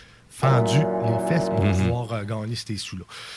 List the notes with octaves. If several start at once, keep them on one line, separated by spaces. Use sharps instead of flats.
F#2 A#2 E3 F#3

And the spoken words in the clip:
fendu les fesses pour Mhm. pouvoir euh, gagner ces sous-là.